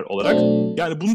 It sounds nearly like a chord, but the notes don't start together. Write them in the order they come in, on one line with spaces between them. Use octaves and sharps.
F#3 D4 C4 A3 B2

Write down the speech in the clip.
olarak. Yani bunu